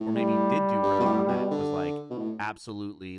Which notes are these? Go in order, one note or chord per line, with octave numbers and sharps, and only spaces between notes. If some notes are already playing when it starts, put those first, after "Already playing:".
Already playing: A2
G3
G2
B2
A2
B2
D3
B2
A2